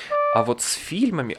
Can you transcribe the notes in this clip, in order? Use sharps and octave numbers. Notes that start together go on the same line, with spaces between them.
D5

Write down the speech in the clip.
А вот с фильмами...